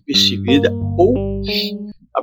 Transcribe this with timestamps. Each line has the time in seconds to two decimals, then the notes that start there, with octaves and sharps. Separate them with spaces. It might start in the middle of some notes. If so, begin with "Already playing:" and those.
0.14 G2
0.48 A#3
0.82 G1
1.16 G3
1.48 G#3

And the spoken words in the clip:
percebida ou a